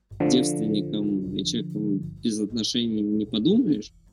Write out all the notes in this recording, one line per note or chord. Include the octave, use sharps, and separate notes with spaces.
D3 F3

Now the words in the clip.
девственником и человеком без отношений не подумаешь,